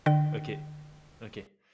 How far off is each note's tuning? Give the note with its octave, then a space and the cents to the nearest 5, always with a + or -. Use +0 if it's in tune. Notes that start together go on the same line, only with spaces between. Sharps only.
D3 +30 G5 -30